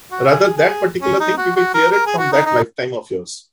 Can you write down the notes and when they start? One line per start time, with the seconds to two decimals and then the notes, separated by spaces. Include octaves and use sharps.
0.12 F#4
0.30 G#4
0.57 G#4
1.02 C#4
1.20 D#4
1.38 F#4
1.56 F#4
1.74 A#4
1.92 A#4
2.06 G#4
2.19 F#4
2.33 D#4
2.46 D#4